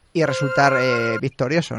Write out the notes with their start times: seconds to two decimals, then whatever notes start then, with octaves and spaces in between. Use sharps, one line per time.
0.22 C5 F6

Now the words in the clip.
y resultar eh, victorioso,